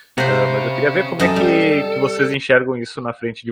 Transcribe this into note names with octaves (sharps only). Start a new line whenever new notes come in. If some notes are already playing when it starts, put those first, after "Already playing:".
C3 C#4 C5 F5 F#5
F#2 A4 D#5 A5
G3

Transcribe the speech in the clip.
Uh, mas eu queria ver como é que, que vocês enxergam isso na frente de